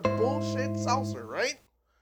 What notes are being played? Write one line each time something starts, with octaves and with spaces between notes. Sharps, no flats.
G#2 E4 C5